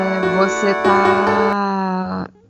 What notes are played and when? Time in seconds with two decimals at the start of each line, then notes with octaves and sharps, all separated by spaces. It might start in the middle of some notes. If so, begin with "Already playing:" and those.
Already playing: A3 E4 D5 F#5
0.23 F#4
0.84 F#4
1.05 F#4
1.27 A4